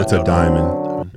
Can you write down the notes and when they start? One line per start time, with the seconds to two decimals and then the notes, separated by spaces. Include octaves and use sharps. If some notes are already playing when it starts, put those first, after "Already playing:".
Already playing: A1 A2 E3
0.30 F#2 D3 F#3 C4